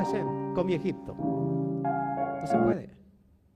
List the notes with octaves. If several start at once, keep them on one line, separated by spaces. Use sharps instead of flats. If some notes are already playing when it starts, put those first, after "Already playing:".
Already playing: C#3 G3 G5 A#5
C#3 E3 G3
F5 G#5
C#5 F5
A#2 F3 G#3 C#5 F5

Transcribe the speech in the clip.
Hashem, con mi Egipto. No se puede.